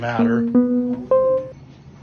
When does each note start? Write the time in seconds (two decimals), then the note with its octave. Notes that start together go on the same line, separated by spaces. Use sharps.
0.19 A#3
0.55 B3
1.11 C5